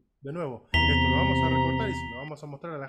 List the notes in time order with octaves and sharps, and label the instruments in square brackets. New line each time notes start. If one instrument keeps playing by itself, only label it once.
[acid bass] E2 [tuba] C3 [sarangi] A#5 [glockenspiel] B6 F7 G7